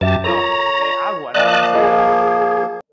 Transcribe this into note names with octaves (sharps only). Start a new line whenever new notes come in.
F#2 G4 B4 E5 A5
F4 A4 A#4 C#5 A#5
F3 A#3 D5 D#5 A5 F#6
F4 G#4 A#4 D#5